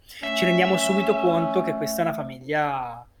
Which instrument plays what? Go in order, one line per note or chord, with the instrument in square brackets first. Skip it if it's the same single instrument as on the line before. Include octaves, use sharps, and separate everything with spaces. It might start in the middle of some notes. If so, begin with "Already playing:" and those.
[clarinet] A3 [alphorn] C#4 [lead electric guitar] E5